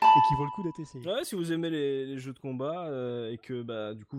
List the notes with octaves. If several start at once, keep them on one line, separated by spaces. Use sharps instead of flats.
A5 B5